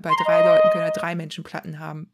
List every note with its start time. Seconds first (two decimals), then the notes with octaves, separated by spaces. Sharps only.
0.09 C6
0.17 A#5
0.25 D#5